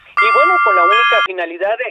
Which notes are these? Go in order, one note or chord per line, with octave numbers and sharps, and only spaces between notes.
D6 F6 C7
F6 G#6 D#7 G7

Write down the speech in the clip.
Y bueno, con la única finalidad